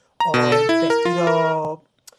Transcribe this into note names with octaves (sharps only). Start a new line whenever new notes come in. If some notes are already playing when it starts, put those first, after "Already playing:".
A#5
B2
A4
E4
A#4
F4
A#4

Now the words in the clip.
o el vestido